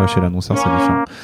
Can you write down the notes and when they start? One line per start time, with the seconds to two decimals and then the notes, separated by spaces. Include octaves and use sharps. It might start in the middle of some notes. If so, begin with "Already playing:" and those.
Already playing: A#3
0.53 A#3 C#4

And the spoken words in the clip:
euh, chez l'annonceur c'est différent.